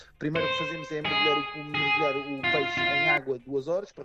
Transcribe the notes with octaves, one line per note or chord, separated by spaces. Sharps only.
C5
G#4
G#4
F4
F4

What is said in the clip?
Primeiro o que fazemos é mergulhar o, mergulhar o peixe em água duas horas para